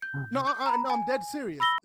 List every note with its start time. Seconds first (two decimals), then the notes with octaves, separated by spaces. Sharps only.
0.02 G6
0.47 G6
0.66 A#5 B5
0.90 G#5
1.60 B5 E6 A#6 G7